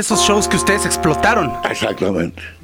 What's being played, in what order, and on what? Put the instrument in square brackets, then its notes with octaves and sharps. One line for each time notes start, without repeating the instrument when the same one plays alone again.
[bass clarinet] D#2 [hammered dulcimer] F4 C6